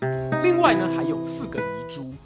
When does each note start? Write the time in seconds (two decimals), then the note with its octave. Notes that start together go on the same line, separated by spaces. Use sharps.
0.02 C3
0.32 D#4
0.66 E3
1.58 B4